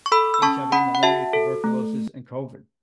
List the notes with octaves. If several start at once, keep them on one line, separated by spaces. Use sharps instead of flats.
C#6
A4 B5 E6
E6
C#4 A5 C#6
C#4 F#5 B5
F#5
F#4 E5 A5
A4
A3